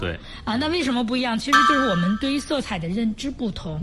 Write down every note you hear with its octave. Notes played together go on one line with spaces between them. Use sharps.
D6 E6 G6 A6 G7